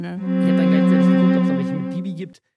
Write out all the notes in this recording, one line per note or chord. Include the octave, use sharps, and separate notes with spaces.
F#3 C4